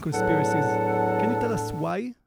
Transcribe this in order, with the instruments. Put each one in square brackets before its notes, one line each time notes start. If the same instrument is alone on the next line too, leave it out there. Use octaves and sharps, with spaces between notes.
[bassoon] E2 [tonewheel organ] A2 D4 [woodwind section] F#3 F#5 [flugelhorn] A4